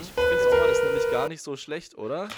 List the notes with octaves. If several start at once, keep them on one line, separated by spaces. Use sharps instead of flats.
B4
A#4